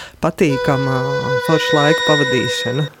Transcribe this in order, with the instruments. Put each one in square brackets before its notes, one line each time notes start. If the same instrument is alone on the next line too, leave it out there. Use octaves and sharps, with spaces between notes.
[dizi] B4
[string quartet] A#6